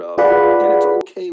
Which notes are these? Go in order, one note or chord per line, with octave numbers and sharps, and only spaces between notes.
F4 G#4 B4 D5 F#5 B5